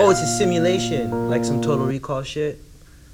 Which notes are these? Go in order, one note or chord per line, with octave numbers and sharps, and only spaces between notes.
A#2 F5
A#2
A#2
A#2
A#2
A#2
A#2 A#4
A#2
A#2
A#2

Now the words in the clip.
Oh, it's a simulation, like some Total Recall shit.